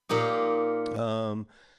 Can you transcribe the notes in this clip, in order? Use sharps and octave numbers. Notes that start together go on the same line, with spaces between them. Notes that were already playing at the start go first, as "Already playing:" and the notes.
A#2 A#3 D#4 G4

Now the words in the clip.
Um,